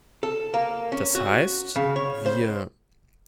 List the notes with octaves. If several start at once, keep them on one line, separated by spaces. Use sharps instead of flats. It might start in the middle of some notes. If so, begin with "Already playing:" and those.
A4
A#3
C#4
F#4
C#3
C#5
C5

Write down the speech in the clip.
Das heißt, wir